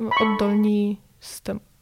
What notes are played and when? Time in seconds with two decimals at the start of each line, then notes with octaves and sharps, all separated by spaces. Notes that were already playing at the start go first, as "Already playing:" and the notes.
0.11 B5
0.17 C#6
0.22 A4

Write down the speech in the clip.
oddolni system,